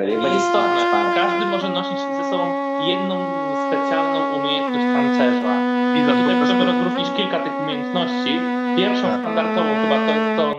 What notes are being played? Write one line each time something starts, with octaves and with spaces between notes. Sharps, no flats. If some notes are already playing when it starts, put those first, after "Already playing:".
F4
C#4
C#4
B3
B3
C#4
B3
A3